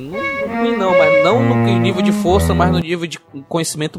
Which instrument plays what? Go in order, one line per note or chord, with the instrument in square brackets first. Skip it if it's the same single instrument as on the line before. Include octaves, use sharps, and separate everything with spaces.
[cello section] C#5
A#3
C#5
A#2
G#3
E2